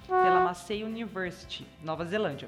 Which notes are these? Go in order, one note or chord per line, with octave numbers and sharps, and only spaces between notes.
F#4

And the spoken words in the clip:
pela Massey University, Nova Zelândia.